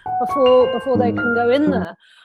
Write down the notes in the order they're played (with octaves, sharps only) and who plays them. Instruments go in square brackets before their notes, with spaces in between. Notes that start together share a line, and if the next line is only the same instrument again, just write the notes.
[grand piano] F#5
C#6
F7
C5
G#2
F6
F#2